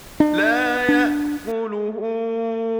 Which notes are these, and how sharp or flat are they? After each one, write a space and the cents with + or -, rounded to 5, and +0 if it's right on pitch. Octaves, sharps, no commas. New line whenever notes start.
D4 +45
D4 +5